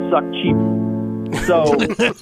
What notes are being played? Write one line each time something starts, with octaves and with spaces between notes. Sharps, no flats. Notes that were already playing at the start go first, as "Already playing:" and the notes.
Already playing: F3 A3 C#4
A2 F3 A3 C#4
A#3 D#4 A#4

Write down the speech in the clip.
to suck cheaply. So